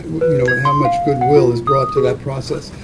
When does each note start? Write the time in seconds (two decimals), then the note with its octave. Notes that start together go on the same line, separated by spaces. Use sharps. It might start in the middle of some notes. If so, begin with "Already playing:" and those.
0.21 B4
0.48 G#6
0.65 C6
0.85 F5
1.21 F#5
1.36 F4
1.67 D#6
1.97 G#4